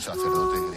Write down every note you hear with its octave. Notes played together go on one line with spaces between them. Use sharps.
F#4